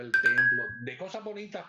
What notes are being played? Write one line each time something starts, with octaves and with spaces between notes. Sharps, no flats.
G6
G6
G#6